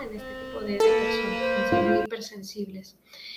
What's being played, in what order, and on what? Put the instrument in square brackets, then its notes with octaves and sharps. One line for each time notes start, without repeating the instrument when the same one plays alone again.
[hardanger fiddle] C4
[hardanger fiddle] A#3 B4 [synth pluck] A4
[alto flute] C5
[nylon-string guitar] F4